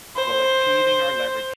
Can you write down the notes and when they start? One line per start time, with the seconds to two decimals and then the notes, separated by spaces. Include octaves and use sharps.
0.16 C5